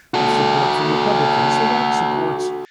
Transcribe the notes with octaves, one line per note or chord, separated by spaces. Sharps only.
F#4 A4